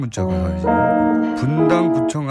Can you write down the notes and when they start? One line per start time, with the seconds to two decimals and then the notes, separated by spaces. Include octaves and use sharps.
0.17 F#3
0.64 A#3 D#4 A#4
1.11 A#3
1.57 E4 G#4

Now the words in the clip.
문자가 더해지네요. 예. 분당 구청